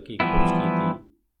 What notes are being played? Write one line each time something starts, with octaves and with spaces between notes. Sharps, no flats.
E3 F3 G3 B3 E4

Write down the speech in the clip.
की खोज की थी,